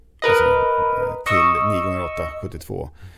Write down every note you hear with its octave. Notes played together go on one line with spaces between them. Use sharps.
A#4 B4 D#5
D#5 C#6 E6